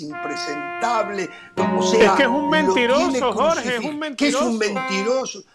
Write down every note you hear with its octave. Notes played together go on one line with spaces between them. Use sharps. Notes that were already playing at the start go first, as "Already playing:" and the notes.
F4
F#2 F#3 G#3 A#5
C4